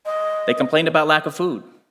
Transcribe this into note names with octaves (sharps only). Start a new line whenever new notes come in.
D#5